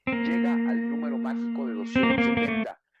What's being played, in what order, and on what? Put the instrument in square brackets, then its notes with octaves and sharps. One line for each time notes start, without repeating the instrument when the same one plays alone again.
[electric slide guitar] C4
A#3
C4
A#3
C4
A#3
A#3
A3